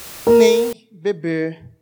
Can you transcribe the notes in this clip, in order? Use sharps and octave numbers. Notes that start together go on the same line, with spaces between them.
A#4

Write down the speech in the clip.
Nem beber